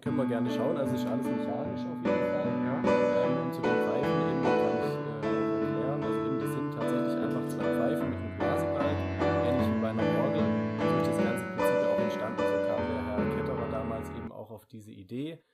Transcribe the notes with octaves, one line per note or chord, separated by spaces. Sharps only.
B2
A3 D4
B2
A3 D4
B2
F#3 D4 B4 D5
B2
F#3 D4 B4 D5
E3
A3 D4 F#4 B4
E3
A3 D4 F#4 B4
D3
A3 E4
D3
A3 E4
D3
B3 E4 D5
D3
B3 E4 D5
F#2
E3 D4 F#4 D5
F#2
E3 D4 F#4 D5
A2
E3 D4
A2
E3 D4
F#3
D4 B4 D5
F#3
D4 B4 D5
E2
D3 F#3 A3
E2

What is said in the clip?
Können wir gerne schauen. Also es ist alles mechanisch auf jeden Fall. Ja. Ähm, und zu den Pfeifen eben kann ich äh, auch erklären. Also eben, das sind tatsächlich einfach zwei Pfeifen mit einem Blasebalg, ähnlich wie bei einer Orgel. Und so ist das ganze Prinzip ja auch entstanden. So kam der Herr Ketterer damals eben auch auf diese Idee.